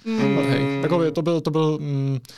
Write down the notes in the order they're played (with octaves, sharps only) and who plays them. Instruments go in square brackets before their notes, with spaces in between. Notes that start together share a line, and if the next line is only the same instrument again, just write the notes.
[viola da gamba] C#3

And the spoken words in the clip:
Mm, a, hej. Jako, to byl, to byl mm,